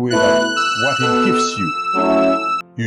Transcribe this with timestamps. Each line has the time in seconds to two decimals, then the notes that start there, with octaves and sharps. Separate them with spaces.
0.10 B2 A3 E4 B4 F#6
0.56 E6
1.01 B2 B3 A4 E6
1.94 F#3 A3 C#4 E4